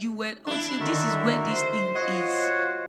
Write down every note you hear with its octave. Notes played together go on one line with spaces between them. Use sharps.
D4 E4
D3 D#3 F#4 A#4 E5
D3
C5
F4 F#4 C5 C#5 D#5 F#5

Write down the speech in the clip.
you were, oh, so this is where this thing is,